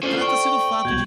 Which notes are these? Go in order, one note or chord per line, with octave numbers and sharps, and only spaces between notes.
C#4 F4 A4 C5 D5 F#7 G7
G5 C#6
C2 B2 G6 G#6 F#7